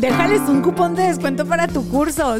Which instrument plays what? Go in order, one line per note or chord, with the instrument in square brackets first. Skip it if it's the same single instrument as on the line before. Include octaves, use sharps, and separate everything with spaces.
[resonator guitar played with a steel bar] G2 D3 G3 [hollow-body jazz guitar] C4
[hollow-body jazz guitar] C4
F3
F3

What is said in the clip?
Déjales un cupón de descuento para tu curso.